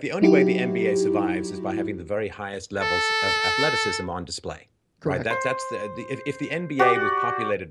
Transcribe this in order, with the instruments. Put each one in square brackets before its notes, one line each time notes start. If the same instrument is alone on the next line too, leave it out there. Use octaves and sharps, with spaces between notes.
[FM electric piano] F#3 D#4 E4 F#4 G4
[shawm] A4
[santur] C5
F#4 G4 D5